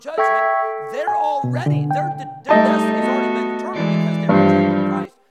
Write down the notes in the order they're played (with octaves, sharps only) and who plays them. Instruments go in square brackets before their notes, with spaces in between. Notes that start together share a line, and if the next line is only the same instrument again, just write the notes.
[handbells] A4 E5 G5 C#6 G#6 B6
[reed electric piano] G#5
B2
D3
G5
[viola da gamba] G3 D#4 [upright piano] A3 D#5 A5
[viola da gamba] B3 F#4
E3 G#3 D5
[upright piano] G2 [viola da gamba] F3 G3